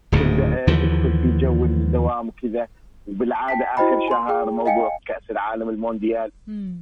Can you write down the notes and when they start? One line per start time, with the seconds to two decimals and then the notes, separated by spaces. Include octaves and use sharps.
0.12 D1 D2 G#2 C#3
0.67 D#2 D3 E3 F3
3.48 G5 A5 B6
3.77 E4 F#4 C5 D#5 G5 B5
4.08 G#5 C6
4.29 G#4 G5
4.66 D#5 F5 G5 G#5 C#7